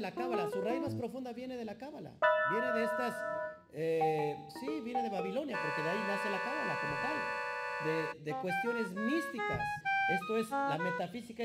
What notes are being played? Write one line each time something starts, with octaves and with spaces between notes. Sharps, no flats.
F4
G#4
B4
E4
A2
D#5 E5 B5 E6 F#6 A6
G5
G#5
E4
A4
G5
A#4
B4 C#5 D5 A5
C4
G5
A#4
C#5
G#4
G#5
G5
D#6
C#4
B4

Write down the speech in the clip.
la cábala. Su raíz más profunda viene de la cábala. Viene de estas, eh, sí, viene de Babilonia, porque de ahí nace la cábala como tal. De, de, cuestiones místicas. Esto es, la metafísica